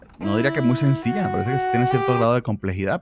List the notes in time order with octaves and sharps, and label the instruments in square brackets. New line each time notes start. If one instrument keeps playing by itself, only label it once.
[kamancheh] E4
F#4
F#4
G4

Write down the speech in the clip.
no diría que es muy sencilla, me parece que sí tiene cierto grado de complejidad,